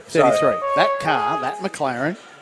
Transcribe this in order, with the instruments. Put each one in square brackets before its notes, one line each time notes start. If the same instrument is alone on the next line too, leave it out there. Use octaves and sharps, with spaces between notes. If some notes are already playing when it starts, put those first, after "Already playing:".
[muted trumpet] D#5
C#5
G#4